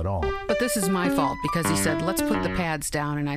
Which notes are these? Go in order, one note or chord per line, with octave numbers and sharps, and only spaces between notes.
G4
D5
G4
C#4
B5
D6
G2
E4
D4
F#2